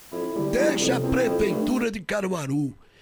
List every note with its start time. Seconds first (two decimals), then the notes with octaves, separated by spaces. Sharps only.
0.11 F2 E4
0.35 E2 G3
0.58 E2 G3
0.80 F2 C3
1.03 E2 C4
1.26 F2 E4
1.49 G2 A3